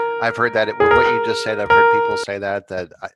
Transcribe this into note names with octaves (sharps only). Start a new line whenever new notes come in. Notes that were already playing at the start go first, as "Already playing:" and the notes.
Already playing: A#4
G#4
A#4
A#4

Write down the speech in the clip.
i've heard that it, what you just said i've heard people say that that I,